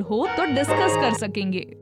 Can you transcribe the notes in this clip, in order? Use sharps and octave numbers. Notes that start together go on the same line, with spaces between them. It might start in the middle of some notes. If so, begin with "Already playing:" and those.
A#4 F#5
D#4 G#4 C5 C#5 A#5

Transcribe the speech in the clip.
हो तो डिस्कस कर सकेंगे।